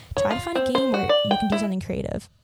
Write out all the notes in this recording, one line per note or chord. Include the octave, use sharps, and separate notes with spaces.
C#5
F4
C4
C5
F#4
D5
G5
E4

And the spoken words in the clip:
Try to find a game where you can do something creative.